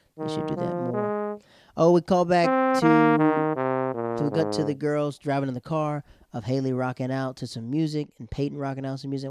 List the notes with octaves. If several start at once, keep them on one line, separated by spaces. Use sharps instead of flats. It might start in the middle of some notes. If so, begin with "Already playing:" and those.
D#3
F3
G#3
C4
A#3
D#3
C3
A#2
G#2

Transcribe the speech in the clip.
They should do that more. Oh, we call back to so we got to the girls driving in the car of Haley rocking out to some music and Peyton rocking out some music.